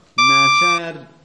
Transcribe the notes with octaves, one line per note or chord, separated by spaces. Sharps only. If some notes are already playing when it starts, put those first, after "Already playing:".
D6